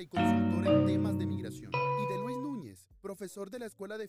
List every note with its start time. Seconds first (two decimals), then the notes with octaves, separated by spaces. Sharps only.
0.17 G2 F#3 A#3 D#4 F5
0.66 C3 D#4 D5
1.74 C#3 B4